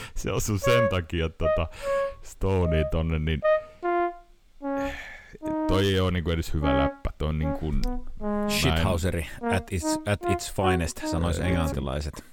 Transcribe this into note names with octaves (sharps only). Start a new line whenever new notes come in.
C#5
D#5
C#5
D#5
D#5
F4
C#4
D#4
C#4
C#4
B3
G#3
A#3
D#4
F4
F#4
D#4
C#4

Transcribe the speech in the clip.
se osui sen takia, että tota Stoney tonne, niin toi ei ole niinku edes hyvä läppä. Toi on niinku, Shithauseri at its, at its finest, sanois englantilaiset.